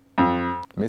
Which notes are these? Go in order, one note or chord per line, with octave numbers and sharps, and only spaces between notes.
F2